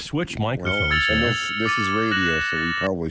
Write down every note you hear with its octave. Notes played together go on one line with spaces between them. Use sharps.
F6 C#7 G7
E6 G#6 A6 C#7 F7 F#7
D6 A6 D#7
F#6 A#6 E7 F#7
A6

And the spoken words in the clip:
switched Well, microphones and now. this this is radio, so we probably